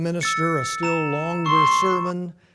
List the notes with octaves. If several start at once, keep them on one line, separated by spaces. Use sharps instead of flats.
E6 A6 C#7
A#5 E7
C6 C#6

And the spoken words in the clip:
minister, a still longer sermon,